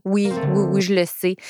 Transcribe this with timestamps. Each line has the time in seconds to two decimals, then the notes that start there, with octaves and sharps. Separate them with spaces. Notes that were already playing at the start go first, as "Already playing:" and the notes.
0.24 A#3
0.30 C4
0.36 A3
0.42 D3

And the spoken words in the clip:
Oui, oui, oui, je le sais.